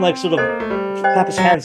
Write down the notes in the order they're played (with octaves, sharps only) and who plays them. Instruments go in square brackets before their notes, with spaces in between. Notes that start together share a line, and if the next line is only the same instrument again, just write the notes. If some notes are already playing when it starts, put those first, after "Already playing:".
Already playing: [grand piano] C4
[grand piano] A#3 [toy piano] A4 C5 D#5
[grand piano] A#3
A3
G3
[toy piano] C5 D#5 G5
[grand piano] F#3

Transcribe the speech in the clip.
like sort of clap his hands